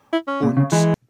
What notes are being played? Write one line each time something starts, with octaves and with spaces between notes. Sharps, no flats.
E4
C#4
A#2
C#3
E3 G#3